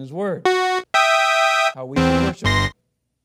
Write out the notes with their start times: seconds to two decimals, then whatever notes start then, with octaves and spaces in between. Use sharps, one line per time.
0.45 F#4
0.94 E5 G5 D#6
1.96 E2 C4
2.44 G1 C6 A#6